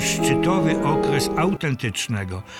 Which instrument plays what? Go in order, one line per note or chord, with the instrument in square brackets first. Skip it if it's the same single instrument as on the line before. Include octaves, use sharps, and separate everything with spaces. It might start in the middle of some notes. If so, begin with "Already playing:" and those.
Already playing: [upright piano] E3 G#3 C#4 E4 G4
E4 G#4
G3 A#3 D#4 C#5
B4
A#4
G#4
G4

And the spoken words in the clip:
szczytowy okres autentycznego,